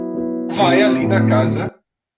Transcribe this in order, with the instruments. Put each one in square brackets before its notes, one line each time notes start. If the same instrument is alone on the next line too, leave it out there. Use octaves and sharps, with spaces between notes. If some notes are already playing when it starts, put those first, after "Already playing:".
Already playing: [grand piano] F#3 B3 E4
F#3 B3 E4
[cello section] C3 [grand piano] F#3 B3 E4
[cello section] A2 [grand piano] F#3 B3 E4
[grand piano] D3 F#3